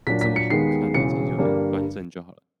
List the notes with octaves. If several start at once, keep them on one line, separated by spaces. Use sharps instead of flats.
A#2 F#3 A#3 D4 B6
B6
C#7
D#2 D#3 G#3 B3 C7
E1 E2 C#3 C#7
G2 D3 G3 A#3 D4